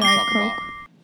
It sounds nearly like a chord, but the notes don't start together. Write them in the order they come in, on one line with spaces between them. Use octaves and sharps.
D6 C7 A#6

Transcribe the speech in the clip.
Diet talking Coke? about